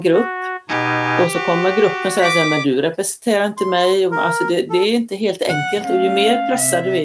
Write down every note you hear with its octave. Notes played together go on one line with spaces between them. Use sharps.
F#4
B2 D#4 G4 G#5
F#4
D6 B6
C6
A#4
A4
F#5
A3 C#4 F5
C3 E5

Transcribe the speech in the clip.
grupp och så kommer gruppen säga så här, men du representerar inte mig. Alltså det, det, är inte helt enkelt och ju mer pressad du är,